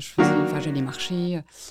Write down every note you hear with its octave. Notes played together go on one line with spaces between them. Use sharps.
D#3 F#3 A#3 D4 F#4